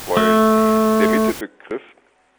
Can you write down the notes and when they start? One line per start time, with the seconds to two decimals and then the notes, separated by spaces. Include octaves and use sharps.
0.17 A3